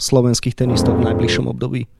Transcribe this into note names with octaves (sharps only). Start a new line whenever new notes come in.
A#1 F2 G#2